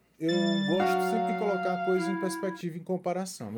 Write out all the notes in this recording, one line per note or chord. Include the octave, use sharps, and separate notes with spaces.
G3 A6
F#3 F#4 F5
E4